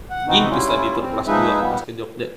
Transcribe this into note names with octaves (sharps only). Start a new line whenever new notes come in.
F#5
C3 B3 C4 D#4 F#4
G3 C#4 E4 F4
C4
F3 G#3 D#4 G#4 B4 E5
G3 B3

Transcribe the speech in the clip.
gitu tadi tur kelas 2 pas ke Jogja.